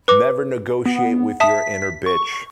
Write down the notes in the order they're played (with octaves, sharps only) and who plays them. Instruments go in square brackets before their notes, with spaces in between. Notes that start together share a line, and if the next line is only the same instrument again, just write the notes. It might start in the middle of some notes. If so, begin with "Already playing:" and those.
[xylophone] B4 D6
[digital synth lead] B3
[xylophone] E5 A5 D#6 [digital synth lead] B6
[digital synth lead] C#6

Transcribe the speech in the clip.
Never negotiate with your inner bitch.